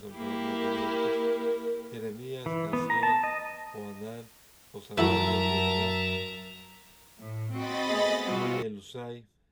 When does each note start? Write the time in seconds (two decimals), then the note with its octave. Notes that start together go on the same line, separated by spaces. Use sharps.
0.16 A#3 E4 G4
0.57 A#4
2.46 E3
2.73 B3
2.90 A#5
3.03 A5
3.24 D#5
4.98 F#2 A3 E4 F#4 A#4 E5 A5 A#5
7.20 A2
7.53 C4 F#4 D#5 B5 A6
7.88 A3 B3 G#4
8.25 B2 G3 C4 F4 F#4